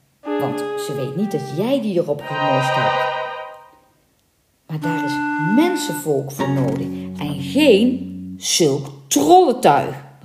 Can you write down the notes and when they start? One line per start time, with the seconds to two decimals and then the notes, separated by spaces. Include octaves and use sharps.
0.25 D4 G#4
0.54 G#4
1.19 G4
2.23 B4 C5 D#5 G5 A#5
4.82 D4
6.39 F#2 C#4 A#5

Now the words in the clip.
want ze weet niet dat jij die erop gemorst hebt. Maar daar is mensenvolk voor nodig en geen zulk trollentuig.